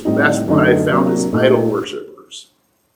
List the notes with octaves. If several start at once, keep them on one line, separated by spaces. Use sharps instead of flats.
A2 G3 C4 D#4
F#2 D3 A3 D#4
C3 F#3 A#3 D4
A#2 A3 D#4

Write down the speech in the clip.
The best one I found is idol worshippers.